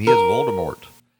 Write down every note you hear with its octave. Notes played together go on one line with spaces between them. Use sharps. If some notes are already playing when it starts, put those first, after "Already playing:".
A#4